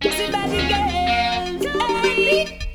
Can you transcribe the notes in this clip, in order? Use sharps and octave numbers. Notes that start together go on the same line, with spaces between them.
C#4
D#4
C#3 F3
C3 D#3
A#2 C#3 C#4
C3
A#3
C3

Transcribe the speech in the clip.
Sexy body girl, hey.